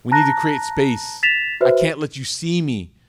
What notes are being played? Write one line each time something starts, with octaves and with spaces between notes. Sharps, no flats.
A5 A#5 F#6 A#6
A6 B6 E7 F7
F#4 B4 C5 E5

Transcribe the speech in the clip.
We need to create space. I can't let you see me.